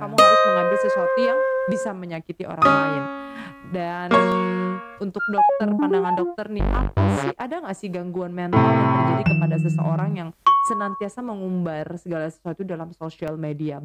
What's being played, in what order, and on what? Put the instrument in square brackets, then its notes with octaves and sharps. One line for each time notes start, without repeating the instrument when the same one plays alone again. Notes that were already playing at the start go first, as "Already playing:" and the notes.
[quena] C5 [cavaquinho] D#5
[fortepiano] C#4 D#6
A#3 C#5
[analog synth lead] F6
G#5
C#5
G#3
D4
G4
A5
F4
[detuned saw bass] G1
G2
C#3
[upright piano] A2 C3
[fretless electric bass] D#3 F3 [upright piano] E7
[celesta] C#6